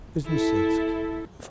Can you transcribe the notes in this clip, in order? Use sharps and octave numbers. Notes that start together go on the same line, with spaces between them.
E4 A4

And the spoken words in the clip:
Вознесенский. В